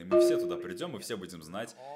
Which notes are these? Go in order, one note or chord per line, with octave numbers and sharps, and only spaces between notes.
F4 D#5